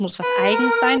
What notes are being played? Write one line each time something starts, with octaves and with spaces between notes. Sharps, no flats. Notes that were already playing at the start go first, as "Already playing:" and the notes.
B4
A#4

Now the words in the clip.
muss was Eigenes sein.